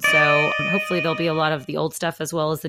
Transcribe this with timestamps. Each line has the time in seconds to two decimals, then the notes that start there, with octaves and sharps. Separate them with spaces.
0.04 D5 D#5